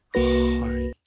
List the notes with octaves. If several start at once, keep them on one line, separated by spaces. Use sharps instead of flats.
C2 A#3 F#4 B4 A#6